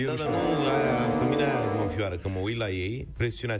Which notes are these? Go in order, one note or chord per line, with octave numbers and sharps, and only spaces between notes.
D#2 D3 A#3 B3